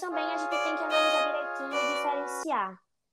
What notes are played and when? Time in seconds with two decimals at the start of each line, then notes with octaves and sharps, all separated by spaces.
0.11 F4 G#4 C#5 F5 G#5
0.51 D5
0.91 D#5
1.72 C#4 F#4 B4 D5